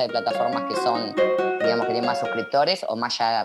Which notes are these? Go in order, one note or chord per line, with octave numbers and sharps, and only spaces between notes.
A#4
C#5 F5
C#4
F#4 C5
D#4
F#4 C5 D#5
F#4
A#4 D#5
F#4
C#5 F5
A#4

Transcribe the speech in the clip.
Hay plataformas que son, digamos, que tienen más suscriptores o más